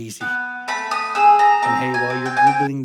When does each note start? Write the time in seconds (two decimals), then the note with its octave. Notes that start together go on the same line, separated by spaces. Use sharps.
0.21 B3
0.68 A3 B5
0.91 D#6
1.15 G#4 E6
1.39 A#5
1.62 C4 A#5
1.94 G#5
2.10 C4
2.25 G5
2.37 G#5
2.47 G5